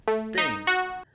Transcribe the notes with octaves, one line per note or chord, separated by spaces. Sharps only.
A3
D#4
F#4